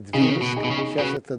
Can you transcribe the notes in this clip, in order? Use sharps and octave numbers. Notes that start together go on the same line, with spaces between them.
C#3 D#4 G#4
D#3
C#3
F#4
B2
D#4 G#4
B2
C#3
D#4 G#4
C#3 F#4 B4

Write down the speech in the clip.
Двинск, сейчас это